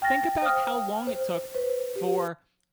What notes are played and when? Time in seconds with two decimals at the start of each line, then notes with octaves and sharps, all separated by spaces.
0.02 G5 F6 A6 A#6
0.42 C5 F5 G5 D#6 F6
1.07 C5
1.54 B4 C5
1.96 G4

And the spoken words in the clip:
think about how long it took for